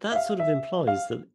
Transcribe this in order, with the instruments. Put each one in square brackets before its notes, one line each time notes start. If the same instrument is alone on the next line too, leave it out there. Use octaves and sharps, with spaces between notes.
[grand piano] E5
F5
E5
F5